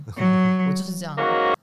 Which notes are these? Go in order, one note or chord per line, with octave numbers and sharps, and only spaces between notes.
F#3
G#2 F#3 A#3 C#4 F#4